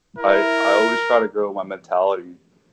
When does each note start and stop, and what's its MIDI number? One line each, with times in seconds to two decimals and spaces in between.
0.18 0.98 64
0.18 1.28 70